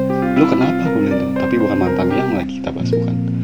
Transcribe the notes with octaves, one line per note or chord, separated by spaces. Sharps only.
G4
F4
E4
F4
A#4
D5
C5
C5
A#4
G4